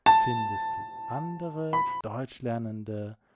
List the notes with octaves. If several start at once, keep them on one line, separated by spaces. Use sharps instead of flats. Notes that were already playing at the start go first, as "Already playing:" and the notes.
A5
B5